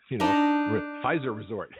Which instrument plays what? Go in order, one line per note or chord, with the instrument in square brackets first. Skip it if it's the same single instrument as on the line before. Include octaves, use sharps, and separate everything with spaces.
[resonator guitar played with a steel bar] D4 D#4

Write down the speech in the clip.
You know, re- Pfizer resort.